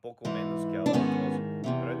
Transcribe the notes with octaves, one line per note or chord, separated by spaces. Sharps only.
G#2 E3
D4
G#2 D#3 B3 C#4
E2 C3 E3